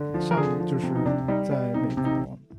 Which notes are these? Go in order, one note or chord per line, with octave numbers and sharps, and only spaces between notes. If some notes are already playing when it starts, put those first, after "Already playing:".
Already playing: D3
F3
A#4
D3 G#4
F3
C3
D#4
C3 D4
G3 D#4
G3
C3 D#4
C3
D#4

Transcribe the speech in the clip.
像就是在美国，